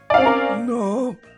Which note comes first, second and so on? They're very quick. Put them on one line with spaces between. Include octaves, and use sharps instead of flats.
D5 F5 C4 C#4 A#4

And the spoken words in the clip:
No,